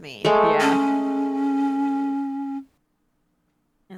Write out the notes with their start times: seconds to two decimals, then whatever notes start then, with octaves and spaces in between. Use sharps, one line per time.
0.25 G#3 A3
0.60 C#4